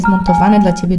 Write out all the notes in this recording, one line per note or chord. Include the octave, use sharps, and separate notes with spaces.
A#5 F6
G#5